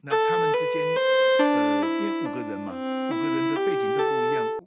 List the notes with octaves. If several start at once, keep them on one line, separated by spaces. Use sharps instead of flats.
A4
B4
C5
D4
E4
D4
C4
E4
G4
A4